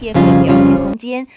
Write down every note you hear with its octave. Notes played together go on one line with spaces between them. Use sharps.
F2 C#3 G3 C#4 F4
F2 C#3 G3 C#4 F4